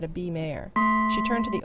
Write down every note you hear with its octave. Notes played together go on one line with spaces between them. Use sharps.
A3 C6 B6